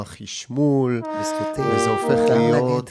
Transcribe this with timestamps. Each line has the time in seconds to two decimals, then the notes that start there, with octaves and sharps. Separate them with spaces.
1.02 D#4
1.59 A#2 G4
2.03 A#3 D#4